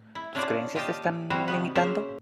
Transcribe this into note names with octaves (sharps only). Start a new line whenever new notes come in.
E4
C#4 D4 E4 F4 C5 D5
A#2 F4 G4 D#5 G5 A5
G3 C4 E4 F#4 C5
C3 D#3 B3 B4
C#3 A#3 C#4 C5 E5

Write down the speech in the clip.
¿Tus creencias te están limitando?